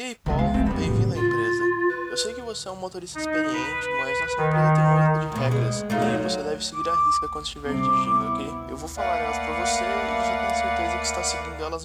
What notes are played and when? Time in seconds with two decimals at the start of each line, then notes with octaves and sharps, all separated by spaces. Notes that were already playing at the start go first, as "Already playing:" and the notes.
0.26 C#2 C3 F#3 B3
0.39 G#3 F5
0.54 F2 A3 B3 C4
0.66 G3 B3
0.85 A2 C#3
1.15 F4
1.89 B4
3.15 D#4
3.54 B4
4.38 D#3
5.32 D2 B2
5.51 G#3
5.90 A3 D#4 F4
6.02 F#3
6.74 D6
7.65 C3 G3 D6
8.05 B3 E4
8.97 A3 A#3 B4 D5 F5 F#5